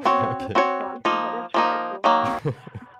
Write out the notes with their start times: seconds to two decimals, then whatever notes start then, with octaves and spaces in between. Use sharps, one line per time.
0.05 C4 F#4 C#5
0.55 C4 F#4 C#5
1.05 F3 A#3 D#4
1.54 F3 A#3 D#4
2.04 D#3 F#3 A#3